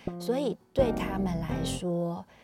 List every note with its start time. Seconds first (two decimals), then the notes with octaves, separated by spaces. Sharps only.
0.07 F3
0.78 F1 C2 A#3 D#4 F#4
1.49 F1 G2 G3 C4